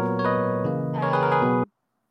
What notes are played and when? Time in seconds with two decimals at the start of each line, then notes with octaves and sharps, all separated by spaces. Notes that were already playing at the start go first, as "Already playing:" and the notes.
Already playing: A#2 F#3 B3 A#4 C#5
0.19 C#5
0.25 B4 D#5
0.64 C#3 E3 A#3
1.02 A#4 C#5
1.13 G#4 B4
1.23 A#4
1.32 G#4 B4
1.42 B2 F#3 B3